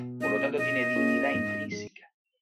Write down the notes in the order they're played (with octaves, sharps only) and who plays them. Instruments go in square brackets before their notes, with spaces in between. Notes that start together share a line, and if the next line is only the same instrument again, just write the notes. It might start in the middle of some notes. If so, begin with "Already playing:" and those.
Already playing: [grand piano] B2
[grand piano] A#3 C#4 F4 G#4 [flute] D#5
[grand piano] B2 [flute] D#5
[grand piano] A#3 C#4 F4 G#4
G#2
G#3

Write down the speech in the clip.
Por lo tanto, tiene dignidad intrínseca.